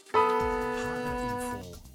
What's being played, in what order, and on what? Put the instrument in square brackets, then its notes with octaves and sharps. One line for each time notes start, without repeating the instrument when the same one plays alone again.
[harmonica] B3 [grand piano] A4 B5 D#6